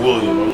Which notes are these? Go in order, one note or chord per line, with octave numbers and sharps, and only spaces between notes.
E4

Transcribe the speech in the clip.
William. I'm